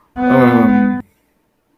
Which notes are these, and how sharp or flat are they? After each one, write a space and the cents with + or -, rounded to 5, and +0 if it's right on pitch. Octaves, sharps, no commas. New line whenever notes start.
B3 +20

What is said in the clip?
um,